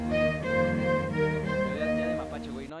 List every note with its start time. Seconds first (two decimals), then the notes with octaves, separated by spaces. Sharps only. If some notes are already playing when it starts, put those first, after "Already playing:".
Already playing: D#2 D#3 A#3
0.10 D#5
0.44 F2 D#3 G3 A#3 C5
0.78 C5
1.11 D#2 D#3 G3 A#4
1.45 C5
1.79 D#2 D#3 A#3 D#5